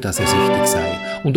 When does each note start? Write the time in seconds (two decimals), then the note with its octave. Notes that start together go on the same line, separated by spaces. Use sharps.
0.16 B2 G3 D4 C#5
0.47 D5
0.78 E5